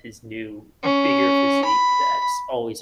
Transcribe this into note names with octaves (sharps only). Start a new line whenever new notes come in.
C#4
B5